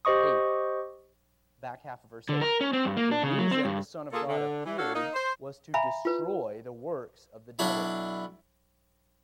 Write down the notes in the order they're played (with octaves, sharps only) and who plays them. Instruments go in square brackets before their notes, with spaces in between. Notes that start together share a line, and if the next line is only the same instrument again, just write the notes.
[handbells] G4 C5 D#5 C#6 D#6
[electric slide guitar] D3
A#4
C#4
C4
G2
A#3
D4
C#3
F#3
C4
G2
[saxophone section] A#3 F4 G#4 A4
D3
E3
D4 F#4 A4 C#5 F5
A#3 D#4
C5
[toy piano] E5 F5 G#5 A#5 B5
F4 B4
[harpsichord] B1 D4 E4 C#5 B5